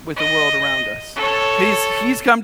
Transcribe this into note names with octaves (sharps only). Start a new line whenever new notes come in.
D#5
A4 C#5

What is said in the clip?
with the world around us. He's, he's come